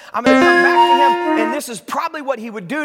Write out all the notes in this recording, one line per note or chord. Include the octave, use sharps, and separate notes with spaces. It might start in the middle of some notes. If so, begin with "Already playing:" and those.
C4 D5
F4 G#6
A#5
D#4